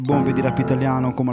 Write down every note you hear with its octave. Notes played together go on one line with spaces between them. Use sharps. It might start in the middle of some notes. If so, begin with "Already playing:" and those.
B1 G2 F3 G#3
F1 A3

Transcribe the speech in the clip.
bombe di rap italiano, come